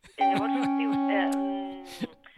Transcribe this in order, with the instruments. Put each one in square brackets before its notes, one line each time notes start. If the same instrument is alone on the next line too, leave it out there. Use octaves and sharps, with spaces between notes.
[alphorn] C#4 [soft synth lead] G5